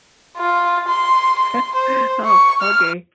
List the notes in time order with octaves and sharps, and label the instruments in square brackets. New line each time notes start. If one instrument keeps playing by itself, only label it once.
[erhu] F4
C6
C6
C5
C#6
F6